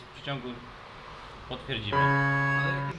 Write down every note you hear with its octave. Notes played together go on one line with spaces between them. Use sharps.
C#3 C#5 B5